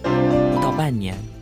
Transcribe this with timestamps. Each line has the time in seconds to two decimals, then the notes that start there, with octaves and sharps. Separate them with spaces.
0.04 C3 G3 D4 F4 C5
0.30 D5
0.57 B5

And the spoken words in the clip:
不到半年，